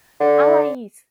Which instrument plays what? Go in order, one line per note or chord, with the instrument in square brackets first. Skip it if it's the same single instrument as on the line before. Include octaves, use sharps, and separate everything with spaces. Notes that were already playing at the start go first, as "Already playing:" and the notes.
[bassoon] D3